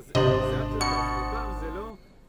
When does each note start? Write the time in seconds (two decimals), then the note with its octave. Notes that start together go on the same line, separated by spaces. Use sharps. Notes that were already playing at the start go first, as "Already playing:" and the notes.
0.15 G#1 C3 D4 C5 D#5 F#7
0.81 B2 C#7